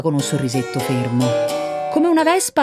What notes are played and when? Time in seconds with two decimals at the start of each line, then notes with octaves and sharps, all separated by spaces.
0.19 G#2 D3 A#4
0.54 F#4 A#4
0.79 B3 C4 E4 G#4 B4 C5
1.20 A#2 D#3 D4 G#5
1.48 D#3 F#3 D4
2.19 B4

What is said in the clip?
con un sorrisetto fermo, come una vespa